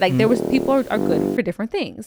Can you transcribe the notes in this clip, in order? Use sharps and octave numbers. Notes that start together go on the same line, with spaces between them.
D#1
G1